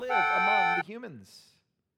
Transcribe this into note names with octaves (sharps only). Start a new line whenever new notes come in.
A4 F#5 G5